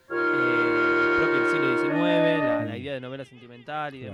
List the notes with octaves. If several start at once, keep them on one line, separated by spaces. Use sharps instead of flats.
D#2 D#4 F4 C#5 F6
D4 D#5